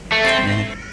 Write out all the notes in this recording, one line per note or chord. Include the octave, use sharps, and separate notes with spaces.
A3
C4